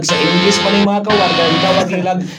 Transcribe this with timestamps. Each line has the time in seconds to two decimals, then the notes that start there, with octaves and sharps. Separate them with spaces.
0.09 F3 A4
1.10 F2 F#4